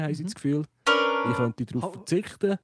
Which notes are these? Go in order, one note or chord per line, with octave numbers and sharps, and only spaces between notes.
C#4 D4 A#4 B4